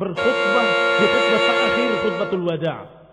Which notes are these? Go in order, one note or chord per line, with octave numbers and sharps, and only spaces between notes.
F3 A#3 F4 C#5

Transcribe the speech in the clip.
berkhutbah di khutbah terakhir khutbatul wada'